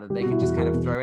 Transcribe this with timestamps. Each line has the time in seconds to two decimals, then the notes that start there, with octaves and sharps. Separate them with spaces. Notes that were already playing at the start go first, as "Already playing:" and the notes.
0.10 G3 G4
0.21 F#4
0.25 B2
0.31 E4
0.41 E2 F#4
0.57 E2 A#4
0.74 B2